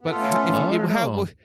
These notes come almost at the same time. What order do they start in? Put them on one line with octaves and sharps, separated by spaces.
B3 A4 F4 A3 C#4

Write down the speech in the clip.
But if, oh, if, how,